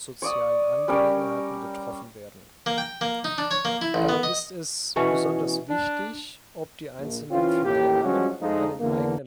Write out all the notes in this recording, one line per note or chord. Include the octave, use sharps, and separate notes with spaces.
C#5 D5 D#6
G3 C#4 A#4
A#3
G5
A#3
D#4
D4
C#5
A#3
E4
A1
B3
D#5
B2 E3 C#4 C#5
D4
A#1
E3 C4 C#4 F4
A1 D#2 A2 A#3 G4
F3 G3 G#3 C#4 D4 F#4
F2 F3 G#3 A3 D#4
E2 D3 A#3